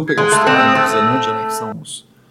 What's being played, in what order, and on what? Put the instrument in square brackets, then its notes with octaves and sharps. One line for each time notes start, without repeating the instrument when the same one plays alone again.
[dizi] G#6
[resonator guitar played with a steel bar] G#3
[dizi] F#6
[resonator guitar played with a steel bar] A3
[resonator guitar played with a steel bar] C4 [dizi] F#6
[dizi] E6
D#6
[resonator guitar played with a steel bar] A3 [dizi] E6